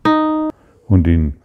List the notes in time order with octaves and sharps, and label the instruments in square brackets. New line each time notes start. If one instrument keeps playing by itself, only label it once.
[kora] D#4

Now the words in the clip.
Und in